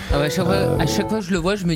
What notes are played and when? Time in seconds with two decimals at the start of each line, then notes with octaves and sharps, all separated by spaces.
0.10 F3 B4
0.41 B3 E4 B4
0.74 A2 A4